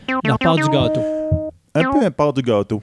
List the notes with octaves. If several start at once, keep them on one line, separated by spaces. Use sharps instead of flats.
C4
A3
C4
D#4
C4
C#4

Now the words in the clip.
leur part du gâteau? Un peu un part du gâteau.